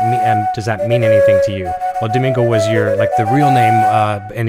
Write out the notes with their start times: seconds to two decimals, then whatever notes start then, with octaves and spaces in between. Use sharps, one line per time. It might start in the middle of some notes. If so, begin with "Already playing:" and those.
Already playing: F#5
0.78 D5
0.90 D5
1.00 C#5
1.66 F#5
1.80 F#5
1.94 F#5
2.09 F#5
2.23 E5
2.37 D5
2.50 E5
2.75 B4
2.86 C#5
2.97 D5
3.11 F#5
3.25 G5
3.40 F#5